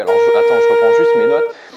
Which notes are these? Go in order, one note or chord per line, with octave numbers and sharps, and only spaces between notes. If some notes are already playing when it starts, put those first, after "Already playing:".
A#4